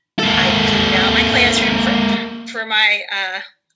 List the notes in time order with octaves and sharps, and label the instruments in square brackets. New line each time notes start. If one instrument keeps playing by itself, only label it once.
[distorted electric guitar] A#3 A4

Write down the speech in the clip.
I cleaned out my classroom for for my uh,